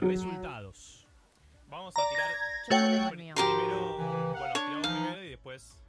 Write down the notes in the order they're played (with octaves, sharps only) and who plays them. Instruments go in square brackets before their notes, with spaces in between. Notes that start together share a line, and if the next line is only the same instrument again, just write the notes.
[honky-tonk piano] F#3
[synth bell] D5 A#5
G#6 A#6
A3 F#4 C#5 G5
[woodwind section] G#2 F3 F#4 [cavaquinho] G4 A#4 C6
[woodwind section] C#3 E3
F5 F#5
[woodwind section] D4 [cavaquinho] C#5
[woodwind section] E3 F3 D#4 [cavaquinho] F5